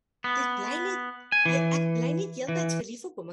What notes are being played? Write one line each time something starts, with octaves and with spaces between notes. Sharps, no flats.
B3
G#5
E3
E3